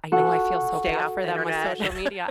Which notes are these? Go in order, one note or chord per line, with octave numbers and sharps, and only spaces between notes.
F#4 A4 F#5 C#6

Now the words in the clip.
I know. Like, I feel so bad for the them internet. with social media.